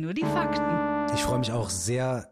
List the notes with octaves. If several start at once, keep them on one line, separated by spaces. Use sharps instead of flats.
D2 D3 G#3 D4 D#4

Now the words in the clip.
nur die Fakten. Ich freue mich auch sehr,